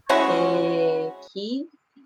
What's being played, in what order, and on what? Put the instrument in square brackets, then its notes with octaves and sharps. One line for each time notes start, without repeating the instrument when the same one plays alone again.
[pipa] G#3 C#4 E4 F#4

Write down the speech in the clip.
é que